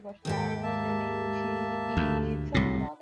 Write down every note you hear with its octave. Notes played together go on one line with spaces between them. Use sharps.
D#2 G#2 G4 A4 G5
A#3 E5 A5
D2
C2 A2 F#3